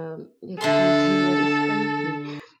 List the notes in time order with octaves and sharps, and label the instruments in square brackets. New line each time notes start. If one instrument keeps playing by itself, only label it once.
[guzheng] D3 E5 C6 [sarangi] A4